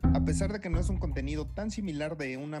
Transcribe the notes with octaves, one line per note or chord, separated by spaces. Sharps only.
D1 E2 E3 C4
F#1 B1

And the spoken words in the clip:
A pesar de que no es un contenido tan similar de una